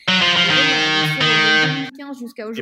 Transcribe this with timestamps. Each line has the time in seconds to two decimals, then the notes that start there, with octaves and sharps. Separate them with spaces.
0.08 F#3
0.21 F3
0.36 F3
0.50 D#3
1.21 D#3